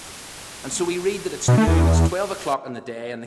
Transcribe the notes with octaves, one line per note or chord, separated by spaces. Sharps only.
B2
A3
E2